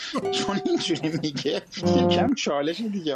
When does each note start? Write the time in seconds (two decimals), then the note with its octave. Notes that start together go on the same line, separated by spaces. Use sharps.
0.22 G4 F#5
1.83 G2 F3